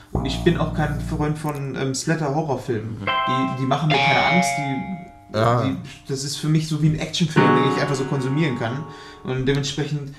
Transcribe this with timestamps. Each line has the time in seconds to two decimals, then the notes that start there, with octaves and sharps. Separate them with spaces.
0.14 A#1
3.07 C5 E5 G5 C6
3.91 F5 G#5
7.36 D3 F#3 G#3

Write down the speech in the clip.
Und ich bin auch kein Freund von ähm, Splatter-Horrorfilmen. Die, die machen mir keine Angst, die, Ja. die. Das ist für mich so wie ein Actionfilm, den ich einfach so konsumieren kann. Und dementsprechend,